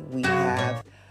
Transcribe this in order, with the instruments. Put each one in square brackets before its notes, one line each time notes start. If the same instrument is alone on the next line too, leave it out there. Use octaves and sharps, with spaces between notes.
[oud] F#2 C#3 F#4
A#2 C#5